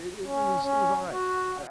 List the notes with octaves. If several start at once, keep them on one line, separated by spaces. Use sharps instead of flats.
C#4
C#4
F#4